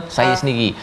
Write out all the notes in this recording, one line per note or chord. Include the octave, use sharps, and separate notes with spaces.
F#3